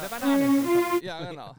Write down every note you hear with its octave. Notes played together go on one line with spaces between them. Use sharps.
C#4
F4